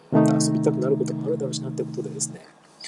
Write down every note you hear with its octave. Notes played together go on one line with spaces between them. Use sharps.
C3 D#3 A3 D#4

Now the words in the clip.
遊びたくなることもあるだろうしなってことでですね、